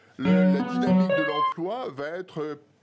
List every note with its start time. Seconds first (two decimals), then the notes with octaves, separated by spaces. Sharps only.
0.25 F#3
0.59 B3
0.87 F#3
1.09 C#5
1.29 C6